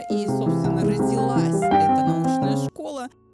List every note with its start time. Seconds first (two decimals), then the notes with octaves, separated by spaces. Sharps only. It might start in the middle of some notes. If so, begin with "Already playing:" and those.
Already playing: F5
0.10 G#3
0.28 C3
0.46 E3
0.64 C2
0.82 G#3
0.99 C3
1.17 C4
1.36 E3
1.53 G3
1.62 F5
1.71 G2 G5
1.89 C4
2.07 E3
2.24 C4
2.42 C#3